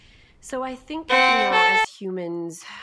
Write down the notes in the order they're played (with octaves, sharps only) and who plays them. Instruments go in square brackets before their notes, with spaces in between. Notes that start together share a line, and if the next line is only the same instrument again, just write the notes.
[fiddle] C4 F#5
A4